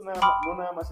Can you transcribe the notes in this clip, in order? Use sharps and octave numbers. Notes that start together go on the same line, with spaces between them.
G5 B5 C6 D6 D#6 F6
D7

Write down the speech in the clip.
nada, no nada más